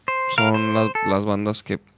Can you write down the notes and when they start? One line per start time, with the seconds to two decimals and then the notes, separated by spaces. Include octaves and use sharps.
0.08 C5
0.38 A#4 F5
0.54 C5
0.95 A4